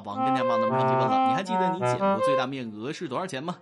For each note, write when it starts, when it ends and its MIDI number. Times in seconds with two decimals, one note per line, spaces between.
0.13 0.38 60
0.39 0.69 72
0.69 1.07 48
1.08 1.34 60
1.45 1.72 54
1.80 1.92 47
2.00 2.13 55
2.19 2.38 72